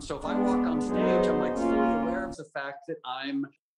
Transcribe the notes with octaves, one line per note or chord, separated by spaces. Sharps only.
G#3 B3 D4
F#3 B3 D#4 G#4 C5
A#3 C#4 F4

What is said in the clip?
So if I walk on stage, I'm like fully aware of the fact that I'm